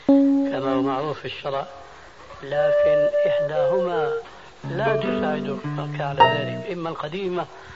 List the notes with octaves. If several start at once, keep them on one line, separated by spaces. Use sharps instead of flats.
C#4
D5
D5
C5
A#4
C#2
G#4 A4 E5
G3 B3
D3
B1 A#4 E5 A#5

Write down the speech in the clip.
كما هو معروف في الشرع. لكن إحداهما لا تساعدك على ذلك إما القديمة